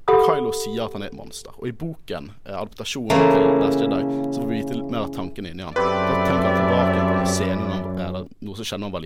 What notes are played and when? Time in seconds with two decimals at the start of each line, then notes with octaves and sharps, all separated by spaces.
0.08 G4 A4 F#5 B5 C6 D#6
3.10 C#3 E3 A3 A#3
5.76 F#2 C4 G4 A4 B4 D5 E5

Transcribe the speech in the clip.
Kylo sier at han er et monster. Og i boken, eh, adaptasjonen til Last Jedi, så får vi vite mer av tankene inni han. Da tenker han tilbake igjen på en scene eller noe som skjedde da han var